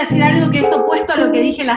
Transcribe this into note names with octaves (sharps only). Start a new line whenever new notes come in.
B2 D#3 F3 A3 C4 D#4
G#4 A4 C5 F#5 G#5
D4 E4 D#5